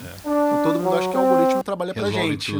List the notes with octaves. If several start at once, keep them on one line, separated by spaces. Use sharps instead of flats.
D4
F#3
C4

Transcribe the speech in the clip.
É. Então todo mundo acha que o algoritmo trabalha Resolve pra gente, tudo.